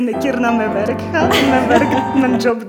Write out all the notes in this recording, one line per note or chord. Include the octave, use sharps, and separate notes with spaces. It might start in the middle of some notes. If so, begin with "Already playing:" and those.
F2 E3 G3 E5 G5
F5 A5
G1 G2 F3 A3
F1 E2 E3 G3 E5 G5
F5 A5
A1 A2 G3 A#5
A5
G5 A#5
A#2 G3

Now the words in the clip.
een keer naar mijn werk gaan en mijn, werk, mijn job